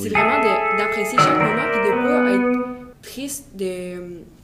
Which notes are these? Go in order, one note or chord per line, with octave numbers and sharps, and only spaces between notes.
G#4 A4 E5
D#3 F#3 D5 E6
A#4 C5 D5 E5
B3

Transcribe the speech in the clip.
C'est vraiment d'apprécier chaque moment puis de pas être triste de